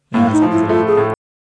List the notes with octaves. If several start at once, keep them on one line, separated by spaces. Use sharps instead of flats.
A2 A#3
D#4
F3
E4
A3 F4
G#4
A2